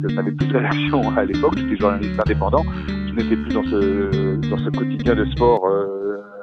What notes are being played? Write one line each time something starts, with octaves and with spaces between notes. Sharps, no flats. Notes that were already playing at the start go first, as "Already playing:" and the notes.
Already playing: D3
A#3
D3 C4
D4
D2
C4
D2 D4
D4
C4
D2 A3
F#3
D2 D#3
F#3
D2
G3
D2 A3
C4
D2
A3
D3 A3
A#3
D3
C4
A#3
C2 C4
D#3